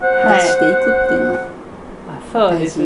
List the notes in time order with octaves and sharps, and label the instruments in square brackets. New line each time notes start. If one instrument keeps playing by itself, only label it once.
[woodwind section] C5 F#5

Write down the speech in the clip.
はい。出していくっていうの。はあそうですね。